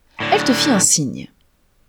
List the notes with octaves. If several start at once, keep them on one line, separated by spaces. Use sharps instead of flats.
A2 D3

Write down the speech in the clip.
Elle te fit un signe.